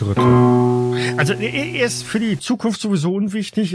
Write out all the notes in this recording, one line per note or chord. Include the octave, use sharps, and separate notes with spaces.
B2 C6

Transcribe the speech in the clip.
Der dritte. Also er ist für die Zukunft sowieso unwichtig.